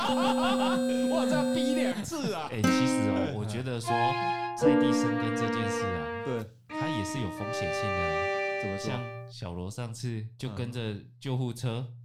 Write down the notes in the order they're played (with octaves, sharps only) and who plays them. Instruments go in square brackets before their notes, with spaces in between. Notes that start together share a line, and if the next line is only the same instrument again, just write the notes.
[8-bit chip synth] B3 C5
[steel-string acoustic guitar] C4 D#4
[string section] F4 G#5
[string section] A#3 [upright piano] D4 B4
[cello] D#4
G4 D5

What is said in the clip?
哇，这要逼两次啊！哎，其实哦，我觉得说在地生根这件事啊，对，它也是有风险性的嘞。怎么说？像小罗上次就跟着救护车